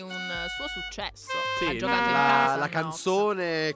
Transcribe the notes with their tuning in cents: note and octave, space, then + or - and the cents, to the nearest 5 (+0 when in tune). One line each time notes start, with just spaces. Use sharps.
F#5 -10
C5 +0
A#3 +40